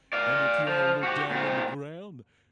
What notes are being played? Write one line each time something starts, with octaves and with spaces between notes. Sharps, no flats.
D5 F5
F3
F#4 G4
A#2 C4